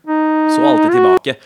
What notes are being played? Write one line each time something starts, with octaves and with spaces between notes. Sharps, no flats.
D#4
F4
F#4